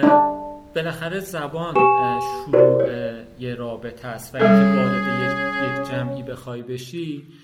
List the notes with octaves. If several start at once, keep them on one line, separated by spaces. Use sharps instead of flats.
D4
G4 B4 G#5 C#6 E7
E4 F#4 G4 A#4 C5 D5
C#5
G3 C#4 G#4 A4